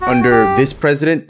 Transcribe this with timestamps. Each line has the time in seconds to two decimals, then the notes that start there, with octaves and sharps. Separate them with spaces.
0.01 F#4
0.11 G5
0.21 F#4
0.30 G4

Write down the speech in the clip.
under this president